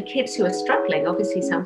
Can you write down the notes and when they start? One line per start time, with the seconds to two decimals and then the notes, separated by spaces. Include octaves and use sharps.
0.02 D#4 G#4 B4 F#5
0.36 D#4 G#4 B4 F#5
0.72 E4 G#4 C#5
1.07 E4 G#4 C#5
1.42 A3 C#4 G#4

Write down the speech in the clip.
kids who are struggling, obviously some